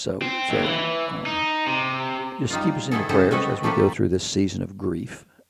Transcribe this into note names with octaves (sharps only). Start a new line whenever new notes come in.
C4
D#2
E3
D#4
C3
G3 D#4 F4
B2 D#3 B3 E4 G#4 A4
C#3 G3 E4 G#4 A4 C5
A3 C4 F#4 A4 B4 D#5
F3 A3 A#3 G4 A4 B4